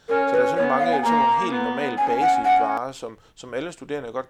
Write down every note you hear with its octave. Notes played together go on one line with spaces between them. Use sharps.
C#4 A#4
B4
B3 C#5
F5
G#5
A#3 A#5
B3
C#4 G#5
F#5
F#5